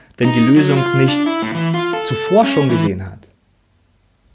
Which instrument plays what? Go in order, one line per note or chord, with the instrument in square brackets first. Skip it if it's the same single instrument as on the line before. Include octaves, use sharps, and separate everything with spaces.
[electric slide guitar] D#4
F#3
F4
D4
E4
A2
E3
F4
A4
C#4
E3